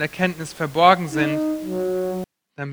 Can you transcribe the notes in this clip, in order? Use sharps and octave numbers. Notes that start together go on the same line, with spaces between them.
D#4
F#3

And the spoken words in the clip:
Erkenntnis verborgen sind, dann